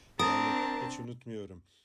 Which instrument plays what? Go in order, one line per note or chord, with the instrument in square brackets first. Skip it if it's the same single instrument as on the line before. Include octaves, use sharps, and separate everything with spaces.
[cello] C4 D4 [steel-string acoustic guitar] A#4 [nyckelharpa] A5 [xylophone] D#6